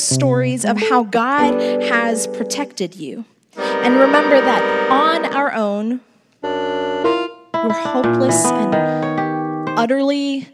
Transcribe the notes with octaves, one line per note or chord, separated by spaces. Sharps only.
C3
G#3
A4
G3 B3 D4 G#4 A4
G3 G#3 B3 C4 D#4 A#4
F#2 D4
E4 F4 A#4 C6
E4
E4
D4
A#2
E3
B3
D#3
C#5
G4
C5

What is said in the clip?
stories of how God has protected you. And remember that on our own, we're hopeless and utterly